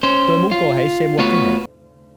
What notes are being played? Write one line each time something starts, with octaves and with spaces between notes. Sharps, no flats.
C#4 C5
F4
A3 B3 F4 F#4 B4 C#5